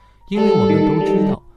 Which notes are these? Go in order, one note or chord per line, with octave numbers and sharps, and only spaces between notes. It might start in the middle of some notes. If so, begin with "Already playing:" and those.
G3 A4
D#3
G3 D#4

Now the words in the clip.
因为我们都知道，